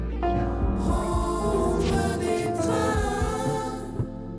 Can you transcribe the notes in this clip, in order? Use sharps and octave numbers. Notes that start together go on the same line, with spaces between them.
G2 G3 C#4 F4
F1 E2 E3 G3 A#3 G#4
G4
F4
G4
F4
F4
F4
F1 E2 E3 G3 E4